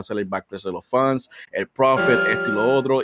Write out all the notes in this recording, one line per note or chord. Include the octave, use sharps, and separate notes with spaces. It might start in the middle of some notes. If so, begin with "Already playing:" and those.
F3 G3 C#5 F6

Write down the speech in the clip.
a ser el de los fans, el profit, esto y lo otro,